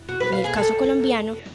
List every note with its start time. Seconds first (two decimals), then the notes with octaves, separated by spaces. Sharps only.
0.09 F#4
0.20 B4
0.32 F5
0.44 G#4
0.56 A4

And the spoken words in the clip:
En el caso colombiano,